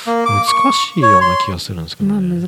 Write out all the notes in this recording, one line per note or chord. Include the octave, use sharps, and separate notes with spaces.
A#3
D6
C#6
C#5
C6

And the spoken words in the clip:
が難しいような気がするんですけどまあね。